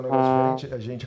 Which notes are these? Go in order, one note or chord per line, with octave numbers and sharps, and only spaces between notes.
C3